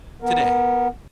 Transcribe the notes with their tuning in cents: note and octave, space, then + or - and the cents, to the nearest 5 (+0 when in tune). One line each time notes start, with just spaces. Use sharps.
B3 -15 A#4 +0